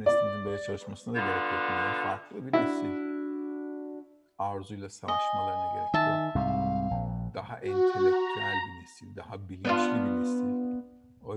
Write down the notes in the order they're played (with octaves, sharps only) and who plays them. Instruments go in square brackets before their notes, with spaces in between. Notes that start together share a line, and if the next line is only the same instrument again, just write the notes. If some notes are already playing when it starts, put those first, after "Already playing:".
[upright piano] D5
[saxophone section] D3 B3 F4
[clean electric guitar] D4 F#4 [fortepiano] E4
[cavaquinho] D#5 [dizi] G#5
[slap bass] D#3 [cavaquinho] E5 A5
[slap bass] C2 G#2 C3 [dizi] F5
[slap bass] A#1
[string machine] F#4
A#5
[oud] B3 D4 F4